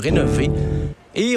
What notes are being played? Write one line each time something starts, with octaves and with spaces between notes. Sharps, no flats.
F#1 D2 A2 D3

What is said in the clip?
rénové. Et